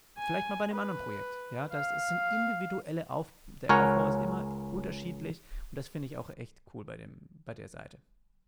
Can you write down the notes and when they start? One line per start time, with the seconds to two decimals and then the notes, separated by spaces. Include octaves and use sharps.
0.18 G#5
0.73 B4
1.73 F5
3.69 C#2 C#4 A#4 C#5 F#5